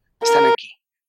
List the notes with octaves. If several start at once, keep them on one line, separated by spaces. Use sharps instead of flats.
A#4